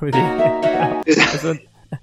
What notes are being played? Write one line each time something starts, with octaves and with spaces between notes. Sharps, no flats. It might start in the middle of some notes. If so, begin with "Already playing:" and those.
A#3 D#4 F#4 C#5 A#5
E5
A#3 D#4 F#4 C#5 E5
F#5
G#5